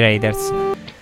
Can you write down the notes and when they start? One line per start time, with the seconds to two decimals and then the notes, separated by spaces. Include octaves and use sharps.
0.15 G4